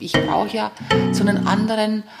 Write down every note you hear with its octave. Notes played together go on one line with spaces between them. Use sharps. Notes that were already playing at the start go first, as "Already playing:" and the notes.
D#3
F#2 B2 A4